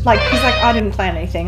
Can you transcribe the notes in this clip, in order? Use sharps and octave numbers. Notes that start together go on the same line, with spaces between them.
C5
D5
B4
D#5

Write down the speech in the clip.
Like he's like, I didn't plan anything.